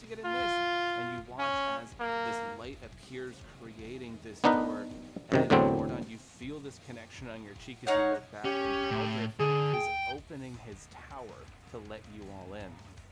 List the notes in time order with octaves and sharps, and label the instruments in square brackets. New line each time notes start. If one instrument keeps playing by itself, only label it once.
[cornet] F4
C#4
A#3
[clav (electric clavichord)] B3 D4 D#4 A#4 B4
F#2 C3 D#3
E2 A2 D3 F#3 C4
[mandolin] D#4 F5 F#5 [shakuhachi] C#5
[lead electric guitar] C#4 [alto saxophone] G4
[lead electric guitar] A2
[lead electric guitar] D3 [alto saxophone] G#4
[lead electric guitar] G5